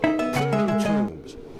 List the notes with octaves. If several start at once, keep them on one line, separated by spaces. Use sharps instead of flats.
D#4 E5
B3 E5
C#3 F#5
G#3 E5
G#3 E5
G#3 D#5